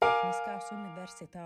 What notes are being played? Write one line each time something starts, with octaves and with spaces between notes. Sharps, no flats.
A#4 F5 G#5 D6